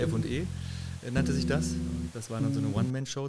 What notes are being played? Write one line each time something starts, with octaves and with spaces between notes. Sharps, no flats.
G1 D#3 E3
F1
D#2 F3 F#3 B3
C#3 C#4
G2 A#2 F#3 G3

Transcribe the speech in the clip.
F&E äh, nannte sich das. Und das war dann so eine One-Man-Show